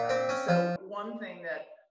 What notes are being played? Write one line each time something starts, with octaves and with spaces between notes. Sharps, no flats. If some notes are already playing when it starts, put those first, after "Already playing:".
Already playing: A#2
C4
C#4
F3